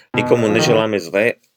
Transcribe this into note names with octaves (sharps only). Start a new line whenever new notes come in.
B2
F3
D#3
D3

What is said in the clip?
Nikomu neželáme zle,